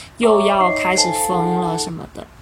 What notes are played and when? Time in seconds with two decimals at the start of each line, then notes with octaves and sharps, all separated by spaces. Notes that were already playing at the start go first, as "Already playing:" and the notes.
0.23 C#5 E5 G5 A#5 C#6 D6
0.60 D#4 C#5 D#5 C7
0.96 A4 C5 F5 G#5 A5
1.30 D#4 F4 G#4 A4 F#5 A5